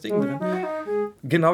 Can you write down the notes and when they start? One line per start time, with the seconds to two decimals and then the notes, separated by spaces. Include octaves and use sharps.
0.09 G#3
0.17 C#4
0.40 F#3 D#4
0.53 F#4
0.63 D#4
0.86 G#3 G#4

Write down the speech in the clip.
Ding drin. Genau